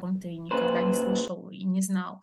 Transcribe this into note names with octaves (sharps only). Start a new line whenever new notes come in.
A#2 C#3 B4 C5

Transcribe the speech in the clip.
ком ты никогда не слышал и не знал.